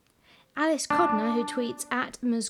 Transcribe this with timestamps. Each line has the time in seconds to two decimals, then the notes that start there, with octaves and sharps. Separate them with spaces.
0.90 D4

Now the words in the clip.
Alice Codner, who tweets at Ms.